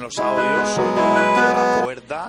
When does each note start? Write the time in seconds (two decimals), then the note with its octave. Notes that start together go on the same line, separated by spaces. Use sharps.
0.16 G#3 E4
0.37 G#3 B4
0.56 G#3 B3
0.76 F#3 B3
0.96 G#3 E4
1.16 B4
1.36 B3
1.56 B3